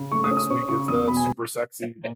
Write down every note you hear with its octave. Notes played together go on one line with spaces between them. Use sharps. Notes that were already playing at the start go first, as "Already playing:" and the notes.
Already playing: C#3
A3 C#6
D#6
C#4
D#6
C#4 C#6
C#3 C#6
E2 D#6
B2 B5
G#5